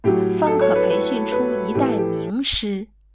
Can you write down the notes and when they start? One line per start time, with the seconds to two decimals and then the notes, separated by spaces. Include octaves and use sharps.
0.04 A2 F#3 G4
0.47 A4
0.61 C#5
0.75 B4
0.90 B4
1.32 B4
1.74 A2 E3 G4
1.87 A4
1.98 G4